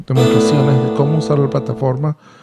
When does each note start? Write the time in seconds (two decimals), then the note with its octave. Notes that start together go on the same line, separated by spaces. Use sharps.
0.16 A2 A#3 B3 D4